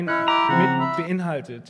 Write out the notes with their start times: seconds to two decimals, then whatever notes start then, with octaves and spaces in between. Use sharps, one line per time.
0.07 C#4 E4 D#5 F#6
0.28 G4 A#5
0.49 C#3 F3 C4 F#4
0.79 E5 B5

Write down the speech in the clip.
mit beinhaltet.